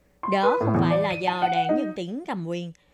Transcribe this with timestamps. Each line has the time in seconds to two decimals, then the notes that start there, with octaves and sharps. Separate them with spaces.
0.23 C6
0.43 B4
0.61 A2
0.75 E2
0.91 D5
1.10 D#7
1.27 A5
1.42 F#5
1.69 D#4